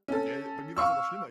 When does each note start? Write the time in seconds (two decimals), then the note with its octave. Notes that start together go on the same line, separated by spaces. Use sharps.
0.08 C#4 A4
0.77 F5 C#6 E6